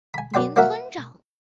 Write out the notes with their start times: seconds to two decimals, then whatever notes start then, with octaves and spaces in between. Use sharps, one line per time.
0.14 G#5 B5
0.34 F#2 F#3 D5 G5 C6
0.56 A#3 C#4 F#4 A#4 E5 F#5